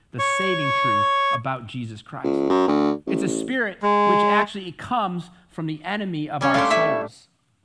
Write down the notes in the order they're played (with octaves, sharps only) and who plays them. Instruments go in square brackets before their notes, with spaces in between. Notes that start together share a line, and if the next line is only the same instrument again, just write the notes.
[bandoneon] C#5 C#6
[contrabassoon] C#2
F#2
D2
A1
[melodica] G#3
[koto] G3 C#4 C#5
[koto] G3 A3 D4 [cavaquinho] F5 C6
[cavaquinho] E4 E5 C#6